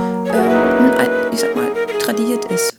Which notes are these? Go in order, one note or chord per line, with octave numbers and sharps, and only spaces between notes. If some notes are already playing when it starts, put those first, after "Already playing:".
Already playing: F#3 A#3
C#5
G#4
B4
F#4
A#4
E4 B4
D#4
A#3 C#4
A#4
G#4
A#4
A#4
G#4
G#4
A#4